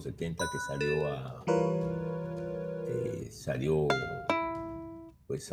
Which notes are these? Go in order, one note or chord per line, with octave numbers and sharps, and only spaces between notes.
B5 F#6
A4
E3 G3 F4 A#4 B4 C#5
F5
E4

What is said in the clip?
70, que salió a, eh, salió pues